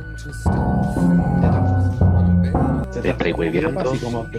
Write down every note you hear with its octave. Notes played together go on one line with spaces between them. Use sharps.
D#1 C2 F2
F3 C4
F1 D2 D3
F#2 B2 C4
F2
E1 D2 A#3 C4